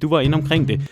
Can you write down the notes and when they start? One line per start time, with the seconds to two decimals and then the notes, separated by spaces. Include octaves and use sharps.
0.25 C#3 D#4
0.56 C#3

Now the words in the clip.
Du var inde omkring det.